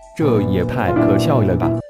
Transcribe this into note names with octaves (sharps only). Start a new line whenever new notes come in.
A#1 A#2 F#3 B3
F4
A#1 A#2 F#3 B3 D4 E4
E4